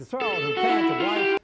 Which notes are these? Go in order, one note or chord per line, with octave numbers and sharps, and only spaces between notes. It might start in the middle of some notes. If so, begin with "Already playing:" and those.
A4
A4
F#4
E4
F4
G4